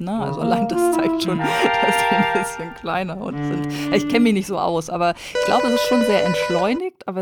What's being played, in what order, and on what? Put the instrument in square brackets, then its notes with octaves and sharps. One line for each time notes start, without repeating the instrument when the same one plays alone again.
[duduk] C#3
A#3
F4
E4
[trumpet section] G4 A#4 F5 G5 A5
[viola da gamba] D3
D4
[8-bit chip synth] B4 [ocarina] D5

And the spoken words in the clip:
Ne? Also allein das zeigt schon, Mhm. dass die ein bisschen kleiner und sind. Ich kenne mich nicht so aus, aber ich glaube, es ist schon sehr entschleunigt, aber